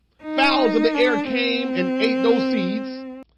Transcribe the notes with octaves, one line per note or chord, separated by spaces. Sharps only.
D#4
D4
C4